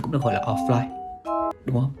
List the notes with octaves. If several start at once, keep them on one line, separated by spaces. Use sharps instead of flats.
D5 F#5 G5
C4 F5 G5
F#5
E4 D#5 E5 G#5 C6 E6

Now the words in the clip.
cũng được gọi là offline đúng không?